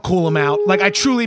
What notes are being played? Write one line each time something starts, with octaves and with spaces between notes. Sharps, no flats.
G#4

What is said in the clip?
cool them out. Like I truly